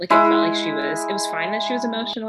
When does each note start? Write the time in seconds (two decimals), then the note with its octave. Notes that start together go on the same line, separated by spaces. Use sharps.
0.10 G#3 E4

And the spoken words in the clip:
Like it felt like she was, it was fine that she was emotional.